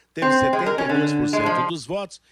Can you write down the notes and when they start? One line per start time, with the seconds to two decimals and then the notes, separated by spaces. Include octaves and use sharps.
0.22 C4
0.53 G#3
0.66 A#4
0.78 C#4
0.89 D3
1.33 G#3
1.46 F3